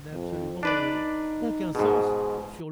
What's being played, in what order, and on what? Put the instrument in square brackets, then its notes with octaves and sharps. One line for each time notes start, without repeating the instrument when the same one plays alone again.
[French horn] F2
[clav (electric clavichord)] D4 B4 D5 [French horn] D#4
[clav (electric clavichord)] G#2 B2 [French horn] G#4